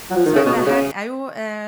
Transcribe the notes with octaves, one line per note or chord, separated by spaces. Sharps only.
F#3
F3
D#3
C#3
B2
B2
C#3